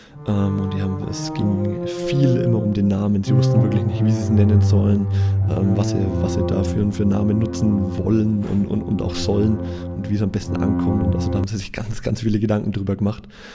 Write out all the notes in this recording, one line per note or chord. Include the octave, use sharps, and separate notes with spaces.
D3
D#3
F3
C3
A#2
A2
G2
G2
A2
F2
F2
F2
F2
F2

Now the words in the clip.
ähm, und die haben, es ging viel immer um den Namen. Sie wussten wirklich nicht, wie sie es nennen sollen, ähm, was sie, was sie dafür für Namen nutzen wollen und, und, und auch sollen und wie es am besten ankommt. Und also da haben sie sich ganz, ganz viele Gedanken drüber gemacht.